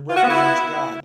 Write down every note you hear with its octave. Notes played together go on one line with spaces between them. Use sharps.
F4
F#4
B3
E4